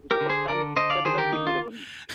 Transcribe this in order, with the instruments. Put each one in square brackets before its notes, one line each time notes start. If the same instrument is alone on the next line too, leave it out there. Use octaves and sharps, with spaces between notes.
[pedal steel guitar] G4 A#4
D3
G#4 C5
D3 A#4 D5
D3 C5 D#5
D5 F5
D#3 G#4 C5
G4 A#4
A#3 D#4
F4